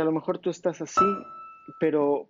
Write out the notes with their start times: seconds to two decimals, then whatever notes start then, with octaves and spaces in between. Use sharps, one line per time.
0.97 E6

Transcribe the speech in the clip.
a lo mejor tú estás así, pero